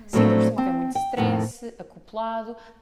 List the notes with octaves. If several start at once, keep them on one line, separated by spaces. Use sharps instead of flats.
A2 F3 F#3 A3 C4 D4
C4 A5
G5
F2 A2 D#3